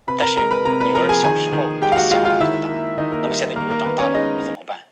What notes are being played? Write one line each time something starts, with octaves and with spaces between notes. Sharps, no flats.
C3 B4 B5
A#4 A#5
G#3 A#4 A#5
B4 B5
C3 A#4 A#5
B4 B5
F3 A#4 A#5
G#4 G#5
D#3 G#4 G#5
D#3
G#3 G4 G5
F5
F#4 F#5
G#3 F4 F5
F4 F5
D#3 E4 E5
A#3
D#3 D#4 D#5
A#3 A#4
G3
D#3 A#3 A#4
A#3 A#4
D#3 B3 B4
C#4 C#5
G#3 D#4 D#5